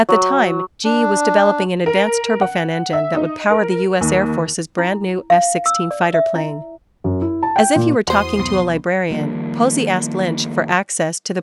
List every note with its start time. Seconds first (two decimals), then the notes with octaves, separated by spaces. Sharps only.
0.09 F#3
0.84 D4
1.86 A#4
2.41 F#5
2.93 E5
3.14 D#4
3.51 A#4
4.01 D#2
4.78 E4
5.30 F5
5.66 E6
5.91 D5
6.14 E5
6.35 E4
7.04 F#2
7.22 E4
7.43 A5
7.56 G5
7.76 A#2
8.08 E2 F#3 C5 C6 D#6
8.39 B1
9.11 D#3 F3 G3 A#3